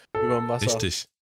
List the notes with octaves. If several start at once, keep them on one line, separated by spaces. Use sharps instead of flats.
A4